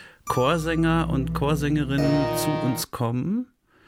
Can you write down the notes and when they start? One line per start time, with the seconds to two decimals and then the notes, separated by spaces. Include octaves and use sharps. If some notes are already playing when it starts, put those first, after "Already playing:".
0.27 B1 E3 D6
1.98 A#2 D#3 D#5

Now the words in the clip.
Chorsänger und Chorsängerinnen zu uns kommen,